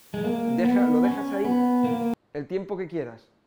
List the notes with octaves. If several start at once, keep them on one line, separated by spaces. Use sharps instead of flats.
G#3
A#3
B3
C#4
B3
A#3